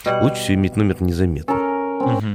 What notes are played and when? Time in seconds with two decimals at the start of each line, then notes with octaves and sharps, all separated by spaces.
0.06 B2 G3 F#5
1.48 C#4 A4 A#4
2.00 C4 C#4